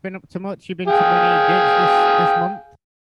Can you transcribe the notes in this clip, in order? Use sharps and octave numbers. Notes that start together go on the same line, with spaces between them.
G#4 F5 G5